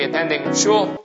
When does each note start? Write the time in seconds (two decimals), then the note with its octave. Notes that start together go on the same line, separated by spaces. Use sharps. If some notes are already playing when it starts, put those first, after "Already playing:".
Already playing: D#3 F#3 B3 F#4
0.13 E4
0.45 D#3 F#3 B3 C#4
0.67 D#4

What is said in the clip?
be attending shul.